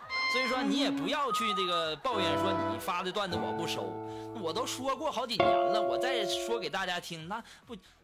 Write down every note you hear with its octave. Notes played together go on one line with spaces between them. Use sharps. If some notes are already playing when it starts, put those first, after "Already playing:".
C6
C#4
D#6
G2 E4 B4
A2 A4 D5 F#5
F4 C#5 E5 F5